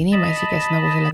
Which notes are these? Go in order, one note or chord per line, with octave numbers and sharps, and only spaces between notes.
D#5 A5 B5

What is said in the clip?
inimesi, kes nagu selle